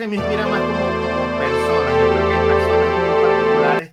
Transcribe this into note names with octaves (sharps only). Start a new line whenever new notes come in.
E2 B2 A3 D5
C5
C5
C5
A4
G4